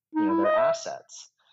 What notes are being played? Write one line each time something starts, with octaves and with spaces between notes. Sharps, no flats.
D#4
E4
D#5
E5